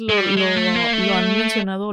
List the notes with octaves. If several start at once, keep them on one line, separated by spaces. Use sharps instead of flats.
G#3
G3
G#3
A3
A#3
A3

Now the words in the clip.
lo, lo, lo han mencionado,